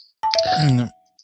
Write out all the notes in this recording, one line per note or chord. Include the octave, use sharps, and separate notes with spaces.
A5
E5
F#5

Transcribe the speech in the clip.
Mhm